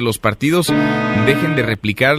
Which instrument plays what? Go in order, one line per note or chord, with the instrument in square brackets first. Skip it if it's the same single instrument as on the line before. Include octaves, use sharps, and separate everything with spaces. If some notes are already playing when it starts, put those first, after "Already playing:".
[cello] B2 B3 [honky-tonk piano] D3 [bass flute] A3 [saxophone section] D#4